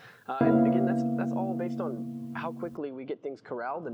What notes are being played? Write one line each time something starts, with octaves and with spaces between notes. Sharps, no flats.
C#3 A#3 B3 E4 F5